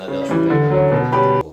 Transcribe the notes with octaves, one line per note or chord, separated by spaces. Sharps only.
C#3
E3 G3
D3
F#3 C#4
B2
G3 C#4 G4 B4